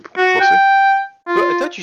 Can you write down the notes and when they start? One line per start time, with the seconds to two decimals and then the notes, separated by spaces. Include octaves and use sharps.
0.17 F#4
0.40 G5
1.27 F4